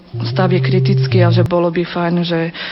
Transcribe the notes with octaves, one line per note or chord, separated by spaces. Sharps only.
A#2
C3
A#2